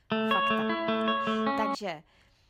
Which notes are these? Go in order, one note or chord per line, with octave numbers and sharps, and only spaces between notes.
A3
C#5
A3
E4
A3
C#5
A3
C#4